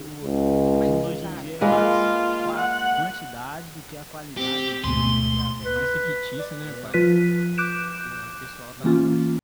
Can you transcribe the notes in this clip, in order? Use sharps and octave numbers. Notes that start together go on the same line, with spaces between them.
C#2
G#3 A#3 F4 B4
F#5
C4 G4
D2 G#2 B2 A3 G#4 C6
B4
D5
F3 F4 B4 F#6 B6 D#7
D6 F#6 G6 D7 E7
E3 A#3 C#4 F4